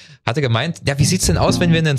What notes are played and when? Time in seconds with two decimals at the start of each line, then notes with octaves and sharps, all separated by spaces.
1.00 A2 D#3 G3
1.23 A1 F2
1.48 F1 A#2 F3 C4